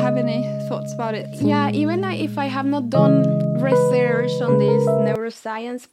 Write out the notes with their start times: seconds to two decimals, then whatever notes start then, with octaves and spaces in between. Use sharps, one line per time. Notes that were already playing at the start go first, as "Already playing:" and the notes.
Already playing: C#3 G#3 D#5
1.41 A#2 G#3
2.95 C#3 E3 G#3 D#5
3.72 B4
4.48 C#3 G#3 B4
4.68 A#4
4.87 E5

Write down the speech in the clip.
have any thoughts about it? Yeah, even if I have not done research on this neuroscience